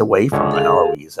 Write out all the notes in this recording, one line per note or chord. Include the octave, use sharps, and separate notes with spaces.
C#2 D3 C#5
G#4 A4 F5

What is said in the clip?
away from Eloise.